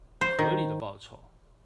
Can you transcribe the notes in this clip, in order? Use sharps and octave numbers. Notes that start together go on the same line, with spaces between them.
C5
D#3